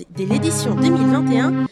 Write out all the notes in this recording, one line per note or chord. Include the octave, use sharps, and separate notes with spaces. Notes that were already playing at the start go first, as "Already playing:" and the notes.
C#3
G#2 G#3
C4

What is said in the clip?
l'édition 2021